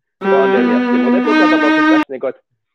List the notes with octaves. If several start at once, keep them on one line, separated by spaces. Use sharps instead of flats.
G3
B3
D#4
D#4